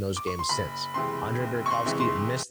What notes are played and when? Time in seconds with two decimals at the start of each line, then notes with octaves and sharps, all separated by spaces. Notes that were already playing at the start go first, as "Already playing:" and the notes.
0.17 D6
0.27 C#6
0.39 C6
0.49 F#1 B5
0.94 F2 C3 E3 G#3 C6
1.39 F#1
1.66 C#6
1.71 C6
1.85 F2 C3 E3 G#3
2.00 C6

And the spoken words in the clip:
those games since. Andre Burakovsky missed